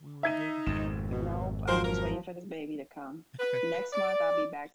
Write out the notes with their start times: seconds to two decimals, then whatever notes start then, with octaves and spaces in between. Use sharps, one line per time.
0.23 D#4 E5 G#6 D#7
0.67 G#1 F2 E7
1.10 B2
1.68 F3 F#3 A#4 C5
1.84 A#4
3.40 B4
3.93 D5